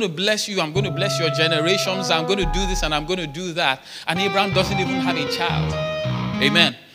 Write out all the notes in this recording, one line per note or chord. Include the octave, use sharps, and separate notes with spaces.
C#3 E5
B3
D1 G#5
G4
C#2
G5
C4
B4
A#4
D#2
D#5
B1
G#3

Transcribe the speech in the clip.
to bless you, I'm going to bless your generations, I'm going to do this and I'm going to do that. And Abraham doesn't even have a child. Amen.